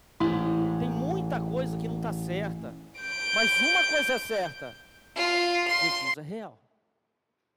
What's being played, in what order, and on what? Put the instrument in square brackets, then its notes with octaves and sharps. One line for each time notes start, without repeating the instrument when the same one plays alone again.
[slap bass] A1 G#2 [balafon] E4
[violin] G6 D7
[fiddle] F4
C6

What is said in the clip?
tem muita coisa que não está certa, mas uma coisa é certa: Jesus é real.